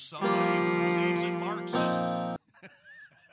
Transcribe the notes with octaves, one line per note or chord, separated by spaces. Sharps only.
F3 G3 A#3 F4
A#2 F3 C4 D#4